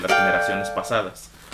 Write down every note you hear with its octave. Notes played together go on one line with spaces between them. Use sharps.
A4 D5 F5 G5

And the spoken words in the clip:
las generaciones pasadas.